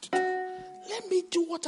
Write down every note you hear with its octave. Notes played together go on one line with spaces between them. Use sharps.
F#4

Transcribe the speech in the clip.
to do. Let me do what